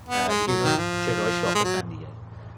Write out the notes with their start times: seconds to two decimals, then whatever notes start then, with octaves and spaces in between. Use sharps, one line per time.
0.09 B3
0.28 G#3
0.47 F#3
0.64 D#3
0.76 F3
1.55 G#3
1.64 F#3